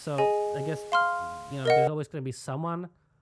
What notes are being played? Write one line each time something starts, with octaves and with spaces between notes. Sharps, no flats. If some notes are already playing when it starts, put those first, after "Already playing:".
G#4 D#5 G#5
F5 C6 F6
A#4 D#5 F#5